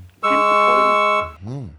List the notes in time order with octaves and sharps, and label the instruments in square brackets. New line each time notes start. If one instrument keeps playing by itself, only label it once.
[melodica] G#3 C#6 E6